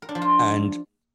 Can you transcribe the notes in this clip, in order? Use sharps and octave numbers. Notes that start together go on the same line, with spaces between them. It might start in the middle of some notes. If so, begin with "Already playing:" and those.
A#4
D4
F3
F4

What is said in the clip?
and